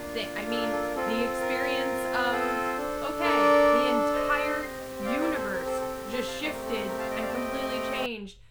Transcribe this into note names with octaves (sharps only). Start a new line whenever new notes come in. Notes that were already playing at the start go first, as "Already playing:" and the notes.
Already playing: A#3 D4 F4
A4
A#4
A4
A#4
C4 F4 A4
A#4
A4
A#4
A4 C5
D4 A4
A#4 D5
C5 D#5
C4 G4
G5
D5 F5
A#4 D5
A4 C5
A#4
A4 C5
A4
A4
A4 C5
F5 A5
A3 C4 G4 A#4 D5
A#4
A4
A#4
A#4
F5 A5
D#5 G5
D5 F5
A5
D#5 G5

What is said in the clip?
thing. I mean, the experience of okay, the entire universe just shifted and completely changed